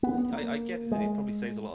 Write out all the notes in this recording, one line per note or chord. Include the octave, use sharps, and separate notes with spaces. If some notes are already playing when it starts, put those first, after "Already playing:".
B3
B3
A#3
G#3